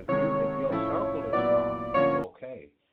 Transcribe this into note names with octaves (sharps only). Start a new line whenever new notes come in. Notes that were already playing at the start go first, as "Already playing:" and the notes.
C2 C3 D#3 G#3 C#5
A2 F3 A3 C#4 E4
A#2 F#3 B3 E4 D5
D3 F3 A#3 C#4 F4 C#5